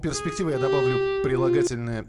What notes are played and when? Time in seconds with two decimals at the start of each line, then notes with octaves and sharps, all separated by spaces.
0.13 G#4
0.52 G4
1.31 F4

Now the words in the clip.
перспективы я добавлю прилагательные